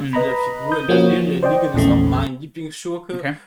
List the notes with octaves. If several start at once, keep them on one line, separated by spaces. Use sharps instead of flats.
B4 D#5 A#5 B5
D#6 G6
F3 A#3 C#4 F#4 C#5
F3
C5 D5 D#5 G5
A#1 E2 C#3 A3